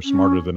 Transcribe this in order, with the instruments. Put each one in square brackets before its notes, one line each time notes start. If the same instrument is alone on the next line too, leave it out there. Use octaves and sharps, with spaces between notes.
[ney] C#4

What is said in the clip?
smarter than